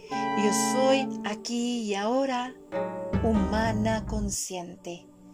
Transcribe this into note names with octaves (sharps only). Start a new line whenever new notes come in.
C#3 A3 G5 B5
A2 F#3 G#3
D2 G2 F#3 G3 E4 A4 B4
F1 C2 F#3 D#4 G4
A2
A1